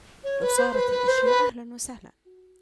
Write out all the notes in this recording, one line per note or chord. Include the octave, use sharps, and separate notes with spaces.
C#5
B4
C5
B4
B4
C5
B4